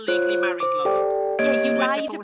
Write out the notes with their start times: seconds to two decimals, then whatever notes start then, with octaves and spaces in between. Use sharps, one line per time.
0.08 F4 C5 C#5 F#6
0.60 C5 D6
0.85 G4 A4 D5 G5
1.39 A#3 G4 C#5 D#5 G#6 D7
1.85 D#5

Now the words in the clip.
legally married, love. Yeah, you You lied.